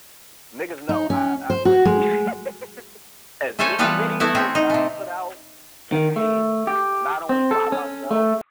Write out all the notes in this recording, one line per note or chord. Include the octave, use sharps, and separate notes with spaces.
D#4
C#4
C5
F#4
G#3
A3 C#4 A4 C5 C#5 G#5
E3 G3 B3 F4 A4 B4
A3 B3 E4 F#4
A3 C4 C#4
D#4
C3 A3
D#3
A3
G4
C4
A4
C#4
A3